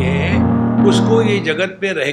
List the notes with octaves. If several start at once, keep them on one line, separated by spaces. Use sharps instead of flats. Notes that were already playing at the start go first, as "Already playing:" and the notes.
Already playing: F2 C#3 F3
A#2 G3 A#3 C#4
A#2 G3 A#3 C#4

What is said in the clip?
है उसको ये जगत में रह